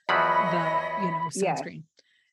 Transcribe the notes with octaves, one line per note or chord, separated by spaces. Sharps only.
E2 F3 F#3 C#5 D#5 E5 B5